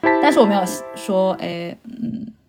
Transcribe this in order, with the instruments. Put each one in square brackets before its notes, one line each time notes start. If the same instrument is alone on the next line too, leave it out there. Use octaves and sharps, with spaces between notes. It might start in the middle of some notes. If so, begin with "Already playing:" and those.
[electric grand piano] E4 G4 C5 A5 B6